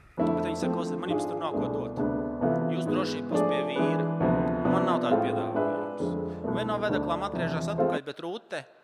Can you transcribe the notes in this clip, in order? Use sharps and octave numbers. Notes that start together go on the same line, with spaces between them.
F2 D3 A3 E4
F3 A3 C4
G#2 G#3 D4 F4 G#4
C2 B2 A3 D4 G#4
D2 C3 G#3 B3 D4
C3 E3 B3 F4 A4
G#2 G#3 B3
F3 A3 D4 G#4 D5
E3 G#3 D4 G#4 B4
D2 C3 F3 B3
C3 F3 B3 D4
A2 G#3 C4 F4 A4
G#3 D4 G#4 B4 E5
F2 D3 G#3
C2 B2 A3
D2 D3 A3 D4
E2 C3 F3
G#3 C4 F4 A4 C5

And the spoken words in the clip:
Bet viņi saka, man jums tur nav ko dot. Jūsu drošība būs pie vīra. Un man nav tāda piedāvājuma. Un viena no vedaklām atgriežas atpakaļ, bet Rūte